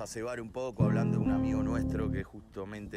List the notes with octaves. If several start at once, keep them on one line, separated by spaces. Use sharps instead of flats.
B2 E3 G3 G#3
D1 G#1 C4